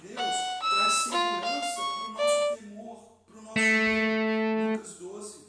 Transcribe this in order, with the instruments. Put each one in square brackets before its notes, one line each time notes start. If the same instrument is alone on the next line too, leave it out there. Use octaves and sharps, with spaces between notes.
[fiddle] F#5
E6
F4
F5
C#6
D5
[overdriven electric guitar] A3